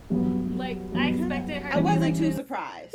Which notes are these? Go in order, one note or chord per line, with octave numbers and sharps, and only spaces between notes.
G2 F#3 B3
G2 F#3 B3
E3 G3 C#4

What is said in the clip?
Like I expected her. To I be, wasn't like, too this- surprised.